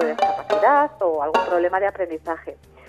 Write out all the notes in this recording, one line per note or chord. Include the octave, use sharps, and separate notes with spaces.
A#3
D5 G5
G#3 D#5
A#4 C#5 A#5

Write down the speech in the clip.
de discapacidad o algún problema de aprendizaje.